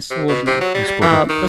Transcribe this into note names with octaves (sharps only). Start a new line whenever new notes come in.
C3
B2
C3
F#3
G3
G3
E3
D#3